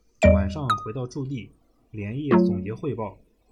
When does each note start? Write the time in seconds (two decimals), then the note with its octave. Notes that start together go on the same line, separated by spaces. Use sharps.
0.22 E2 G3 D#5 D7
0.70 D#6
2.31 F#3 A3 F4